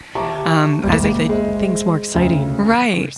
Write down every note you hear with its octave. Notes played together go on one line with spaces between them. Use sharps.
G4 E5 A5 A#5 C#6 D6
F#1 C#2 A#2 D6
G#3 C5 E5
D2 C#3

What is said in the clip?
Yeah. Um, as if they things more exciting, right?